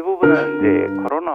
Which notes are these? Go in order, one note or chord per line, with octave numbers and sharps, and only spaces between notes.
D3 A#4
G2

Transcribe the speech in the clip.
부분은 이제 코로나